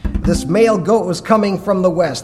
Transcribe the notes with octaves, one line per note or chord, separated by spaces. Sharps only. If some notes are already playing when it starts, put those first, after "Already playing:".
D4
D#4
G3
C4